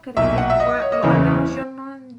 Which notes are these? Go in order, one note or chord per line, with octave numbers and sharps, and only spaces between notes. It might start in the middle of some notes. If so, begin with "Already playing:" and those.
B1 A#2 E5
F#5
E5
D#5
C#5
D#5
F#1 E2 C#3 E3 C#5